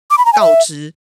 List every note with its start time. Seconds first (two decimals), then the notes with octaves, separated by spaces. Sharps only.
0.10 D6
0.18 B5
0.25 A#5
0.33 G#5
0.40 E5